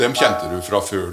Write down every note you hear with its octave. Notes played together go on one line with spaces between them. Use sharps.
D#5 F#5 G#5 C#6 E6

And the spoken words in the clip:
dem kjente du fra før